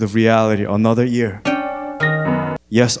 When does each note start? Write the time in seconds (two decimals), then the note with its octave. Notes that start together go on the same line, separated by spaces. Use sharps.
1.45 C#4 D4 G5
2.00 D#3 F6 A#6
2.25 F#2 B3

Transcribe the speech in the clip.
the reality another year yes,